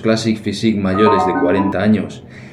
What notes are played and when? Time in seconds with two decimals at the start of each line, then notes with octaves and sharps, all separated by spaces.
0.94 D#5 E5 D#6 E6
1.05 D5 E5 A#5 C6
1.18 E5 F#5 D6
1.35 C#4 G5
1.57 D#4 D#5 B5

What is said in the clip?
Classic Physique mayores de 40 años